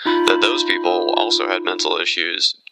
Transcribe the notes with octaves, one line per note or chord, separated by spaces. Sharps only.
D#4 F4 B5 G6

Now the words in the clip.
that those people also had mental issues